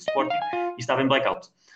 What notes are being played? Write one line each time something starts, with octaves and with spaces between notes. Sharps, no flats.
D#5
D#4
F5
G#5
F4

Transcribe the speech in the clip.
Sporting, e estava em blackout.